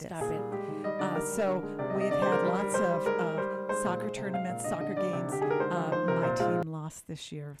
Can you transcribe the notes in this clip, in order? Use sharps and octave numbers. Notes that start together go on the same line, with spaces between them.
A#2 G#4
G3
G#3 G4
D#3
G3 D#5
D3 D5
G3 A#4
G3
D3
G#3
C3 D5
D#5
C3
D#5
D3 D5
G#3 C5
A#4
G3
G3
G3 C5
G3
G#3 A#4
G#3
G3 C5
G3
G#3 C5
A#2
G#3
C3
G#3 F5
A#2
D3 D#5
D3 D#5
G3 D5
C3
D3 G4
D3 G#4
A#4
G#3 C5
F3
D#3 C5
C3 A#4
A#2 C5
G#3 F4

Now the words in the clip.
stop it. Uh, so we've had lots of, of soccer tournaments, soccer games. Uh, my team lost this year.